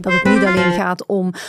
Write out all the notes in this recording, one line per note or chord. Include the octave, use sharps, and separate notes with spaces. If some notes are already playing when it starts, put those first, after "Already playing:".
C5
C4 B4
G4
F4
F3 F4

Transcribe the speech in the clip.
Dat het niet alleen gaat om